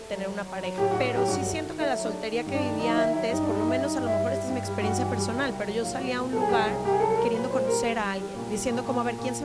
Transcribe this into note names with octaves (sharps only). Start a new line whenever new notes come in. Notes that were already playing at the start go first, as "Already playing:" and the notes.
Already playing: A3
F#3
F#3
F#3
F#3
A2 G4
F#4
A2
F#4
F#3 G4
G2 F#4
A3
D#3
A3 E4
F#3
D4
A3
D#3
G2
D4
D#3
F#3 D#4
D#3 E4
F#3 E4
G2 D#4
G3 D4
D#4
G3 E4
G3 D#4
G2
E4
G3
G3
G2
G3
G2 F#4
E3
G3
C2
C2
F#3
A#2 F4
C2 F#4
A#2
F#3 A4
G#4
C2 G4
G#4
C2
C2 G4
G#4
F#3 A4
A4
F#3 A#4
A#2 B4
A#2 C5
G3 A#4
G3 B4
G3
G3
A#2
G3
A#2
A#2
A#2
A#2